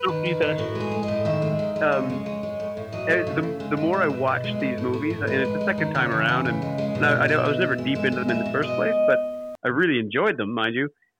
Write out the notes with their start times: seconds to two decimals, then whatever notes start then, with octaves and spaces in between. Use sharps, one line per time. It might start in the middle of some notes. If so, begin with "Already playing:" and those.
Already playing: B4
0.08 D#3
0.26 D#3
0.42 D#3
0.58 A2 F#4
0.75 G#3
0.80 G#4
0.92 G#3
1.03 D#5
1.08 A2
1.25 D#3 E5
1.42 G#3
1.59 D#3
1.76 G#3
1.92 C#3 C#5
2.10 G#3
2.26 G#3
2.43 G#3
2.60 A2
2.77 A2
2.92 F#3 D#5
3.09 A3
3.27 C#3 E5
3.43 C#3
3.60 G#3
3.77 G#3
3.93 B2 E5
4.10 B2
4.27 B2
4.44 G#3
4.60 A2
4.78 A2
4.93 A3
5.10 A2
5.27 G#3 B4
5.45 G#3
5.61 G#3
5.78 D#3
5.95 C#3 C#5
6.11 E3
6.29 E3
6.45 C#3
6.62 G#3
6.78 G#3
6.95 B2
7.11 B2
7.28 B2 E5
7.45 B2
7.62 B2
7.78 G#3
7.95 G#3 E5
8.12 G#3
8.28 B2 E5
8.46 B2
8.62 G#3 D#5